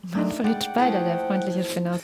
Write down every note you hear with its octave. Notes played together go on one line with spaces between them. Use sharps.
A3 D4 D#4
G#3 D5 F#5 G5
F3 A3 E4 G#4